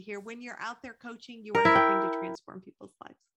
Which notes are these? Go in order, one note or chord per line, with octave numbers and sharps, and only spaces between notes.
A#4
E4
G5